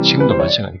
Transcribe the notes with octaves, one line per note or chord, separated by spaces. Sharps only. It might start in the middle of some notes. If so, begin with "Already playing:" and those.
Already playing: C3 E3 G3
B4
C5
C#5
D5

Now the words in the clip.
지금도 마찬가지.